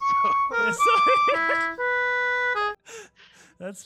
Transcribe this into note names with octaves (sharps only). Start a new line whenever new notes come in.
C#6
A#4
D6
E4
B4
G#4